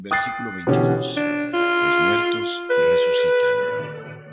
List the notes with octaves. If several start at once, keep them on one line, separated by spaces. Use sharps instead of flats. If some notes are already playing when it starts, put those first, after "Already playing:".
G5 D#6 F#6 A6 C7
B2 D3 E3 C#4 G4
D4
F4
B4